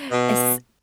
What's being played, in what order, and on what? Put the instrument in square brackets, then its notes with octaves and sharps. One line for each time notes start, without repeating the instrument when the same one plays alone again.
[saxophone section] B2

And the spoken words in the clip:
es